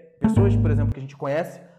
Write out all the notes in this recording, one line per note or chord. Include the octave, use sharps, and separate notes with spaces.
A3
G#1 G#2 A#3